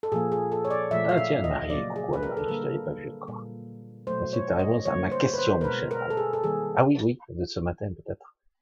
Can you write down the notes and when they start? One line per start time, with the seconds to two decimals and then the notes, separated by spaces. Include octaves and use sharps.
0.03 A4
0.12 A#2 F3 A#3 G#4
0.32 G#4
0.52 A4
0.65 C#5
0.71 D5
0.91 A#2 F3 A3 E5
1.09 F5
1.17 E5
1.44 D#5
1.70 C#3 F#3 A#3 D5
1.96 G#4
2.13 B4
2.23 A#4
2.37 A4
2.48 D3 G3 A#3 A#4
3.27 A#2 G3 A#3
4.07 B2 F#3 A3 C5
4.33 C#5
4.59 D#5
4.85 D3 G3 A#3 C#5
5.12 C5
5.34 B4
5.38 C5
5.61 A#4
5.64 B2 G#3 B4
5.91 A#4
6.10 A4
6.17 G#4
6.33 A4
6.44 D#3 G3 A#3 G#4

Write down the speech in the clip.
Ah tiens, Anne-Marie, coucou Anne-Marie, je t'avais pas vu encore. Merci ta réponse à ma question, Michel. Ah, ah oui, oui, de ce matin peut-être.